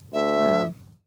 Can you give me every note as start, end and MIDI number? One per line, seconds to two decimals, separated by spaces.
0.13 0.62 38
0.13 0.64 76